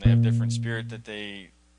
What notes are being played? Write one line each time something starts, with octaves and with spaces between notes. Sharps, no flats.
A#2